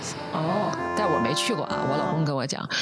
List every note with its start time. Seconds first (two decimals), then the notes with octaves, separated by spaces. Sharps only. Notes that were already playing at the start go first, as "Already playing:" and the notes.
Already playing: F2
0.16 D4
0.31 C3
0.46 F4
0.67 E4
0.77 F2 F4
1.23 G3
1.69 D2 D4
2.14 C3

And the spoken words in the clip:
哦。但我没去过啊，我老公跟我讲